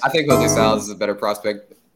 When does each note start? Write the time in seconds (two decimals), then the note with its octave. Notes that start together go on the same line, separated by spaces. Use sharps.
0.30 G1 G3 B3 D#4 G#4 E5 C6
0.57 G#3 C4 G#4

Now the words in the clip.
I think Jose Salas is a better prospect,